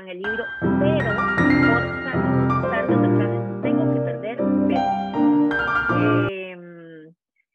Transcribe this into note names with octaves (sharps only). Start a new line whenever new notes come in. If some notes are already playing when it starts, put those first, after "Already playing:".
G6
F2 C3 G3
A#6
F6
D6
F6
F2 C3 F3 D4 A#6
C7
F6
F2 C3 G3
D6
C5
D5
A#2 G3 A#3 D4
C3 A#3 D4 D5
G2 G3 C4 D5
F5
G5
D3 A#3 D4 A#5
G6
F6
D6
F6
A#2 F3 D4 D6